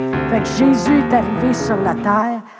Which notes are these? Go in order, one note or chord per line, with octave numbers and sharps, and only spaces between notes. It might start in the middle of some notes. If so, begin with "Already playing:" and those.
Already playing: C3
D2
D2
F3
D#2
E1
E3
C#3
A#2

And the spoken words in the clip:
Fait que Jésus est arrivé sur la terre